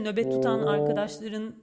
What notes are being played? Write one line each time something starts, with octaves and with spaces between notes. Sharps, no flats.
C3
D3